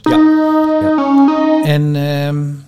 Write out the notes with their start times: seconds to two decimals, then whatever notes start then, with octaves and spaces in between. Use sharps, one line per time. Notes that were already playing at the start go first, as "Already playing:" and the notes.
0.06 D#4
0.98 C#4
1.28 D#4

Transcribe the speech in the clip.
Ja. ja. En, uh,